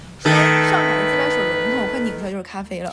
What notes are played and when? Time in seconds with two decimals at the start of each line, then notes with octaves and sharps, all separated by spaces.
0.25 D#3 A3 A4 B4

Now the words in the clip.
说上海的自来水龙头快拧出来就是咖啡了。